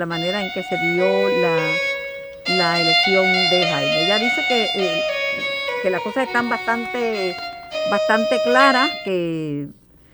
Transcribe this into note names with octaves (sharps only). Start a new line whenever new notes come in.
F5
F#5
F#5
B4
C#5
F5
F5
F#5
F5
D#5
F5
F#5
F5
D#5
C#5
C#5
B4
A#4
F#4
F5
D#5
F5